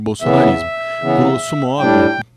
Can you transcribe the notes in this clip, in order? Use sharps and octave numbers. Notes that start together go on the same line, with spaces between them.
C#3 E3 B3 E5
C#3 E3 B3
A2 G3 D4 G5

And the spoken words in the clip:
bolsonarismo. Grosso modo,